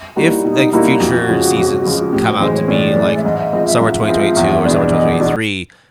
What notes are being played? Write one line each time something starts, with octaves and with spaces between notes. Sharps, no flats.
G3 A#3 D#4 E4 F#4
B2 D#4 E4
G3 A#3 D#4 E4 F#4
F2 F#4
C#3 F3 G#3
F2
C#3 F3 G#3
A2 G4
F#4
E3 G#3 C5
C#5
A2 D5
E3 G#3
E5
G#2 D#5
E5
F3 G#3 C4 D#5
E5
G#2 E5 F5
F3 G#3 C4
E2
B2 G#3 B3 D4
E2 D#5
B2 G#3 D4